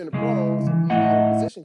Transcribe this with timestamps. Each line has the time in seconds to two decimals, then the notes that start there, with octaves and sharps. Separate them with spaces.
0.13 C#3 G#3 E4
0.67 E3
0.90 A2 A3 D#4 E4 D#5 F#5